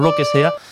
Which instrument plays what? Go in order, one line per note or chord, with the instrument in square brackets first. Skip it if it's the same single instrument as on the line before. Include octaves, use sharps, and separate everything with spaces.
[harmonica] D5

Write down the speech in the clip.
lo que sea,